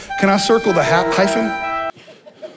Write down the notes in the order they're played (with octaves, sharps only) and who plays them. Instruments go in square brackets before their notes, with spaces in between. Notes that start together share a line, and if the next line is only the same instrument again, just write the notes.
[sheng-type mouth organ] G5
G5
G5
E4
A#4
E4
G5
G5
E5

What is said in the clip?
can I circle the hyphen?